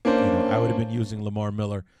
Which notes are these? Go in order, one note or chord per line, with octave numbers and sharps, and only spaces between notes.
A#3 C#4 D4 C5